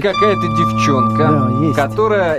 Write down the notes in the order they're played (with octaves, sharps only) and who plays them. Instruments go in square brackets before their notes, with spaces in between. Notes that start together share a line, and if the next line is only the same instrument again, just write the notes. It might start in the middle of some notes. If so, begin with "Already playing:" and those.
[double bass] A2 [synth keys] D6